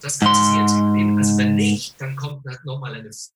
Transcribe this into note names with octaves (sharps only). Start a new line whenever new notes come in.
G#2 C6